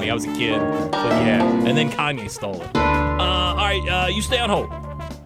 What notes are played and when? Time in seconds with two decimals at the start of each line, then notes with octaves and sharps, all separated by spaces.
0.02 D2
0.50 D#3 C#5
0.93 G3 D4 A#4
1.11 D#2 A#2 A#3 E5
1.40 C2 F3
2.75 D2 D4 A4 B4 C6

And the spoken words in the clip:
money. I was a kid. Okay. But yeah, and then Kanye stole it. Uh, all right, uh, you stay on hold.